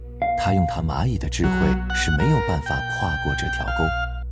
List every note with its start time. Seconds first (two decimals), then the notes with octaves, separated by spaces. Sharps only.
0.22 F5
1.44 F#3
1.90 F#5
2.20 A#4
2.66 G5
3.68 F5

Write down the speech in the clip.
它用它蚂蚁的智慧是没有办法跨过这条沟。